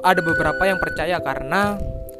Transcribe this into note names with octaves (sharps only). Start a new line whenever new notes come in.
F#6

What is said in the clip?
ada beberapa yang percaya karena